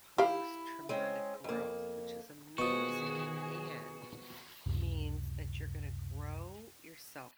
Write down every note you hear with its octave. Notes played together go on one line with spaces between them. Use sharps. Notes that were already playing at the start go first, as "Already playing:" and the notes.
E4 G4 F5
G#3 C4 C#4
F2 A#3
B2 D#3 F3 F#4 G#4 C#6 D#6
C#2 F#2 C3